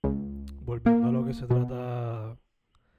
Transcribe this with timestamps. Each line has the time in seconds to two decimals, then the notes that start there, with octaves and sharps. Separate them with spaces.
0.04 C#2
0.86 A#3
1.50 B2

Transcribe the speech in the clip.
volviendo a lo que se trata,